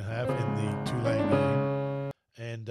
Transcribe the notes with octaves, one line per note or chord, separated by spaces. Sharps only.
G#1
C4
C#3 F3 C#4
G#2
G#1
G#1
E3 C#4
D4
G#2
C#3 C#4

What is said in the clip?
a half in the Tulane game, and